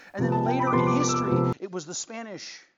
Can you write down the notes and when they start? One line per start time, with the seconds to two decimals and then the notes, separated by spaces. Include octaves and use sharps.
0.18 C3 F3 B3
0.32 A5
0.46 G5
0.59 B5
0.67 D6
0.72 C3 F3 B3 C6
0.87 D6
1.00 D6
1.09 E6
1.14 D6
1.28 C3 F3 B3